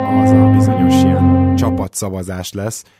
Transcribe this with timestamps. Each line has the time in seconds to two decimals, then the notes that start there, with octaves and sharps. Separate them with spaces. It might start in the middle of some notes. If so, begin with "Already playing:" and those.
Already playing: G#2 C4
0.69 F#2 C#3 C4
1.17 C4